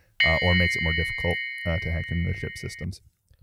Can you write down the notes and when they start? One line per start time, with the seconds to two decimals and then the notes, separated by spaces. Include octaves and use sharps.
0.20 A#6 C7 C#7 F#7